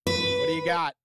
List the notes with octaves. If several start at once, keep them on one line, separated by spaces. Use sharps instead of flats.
B4